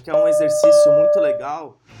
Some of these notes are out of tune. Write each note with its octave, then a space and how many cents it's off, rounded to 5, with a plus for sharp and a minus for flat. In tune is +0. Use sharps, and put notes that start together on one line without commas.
D5 +45
D5 +15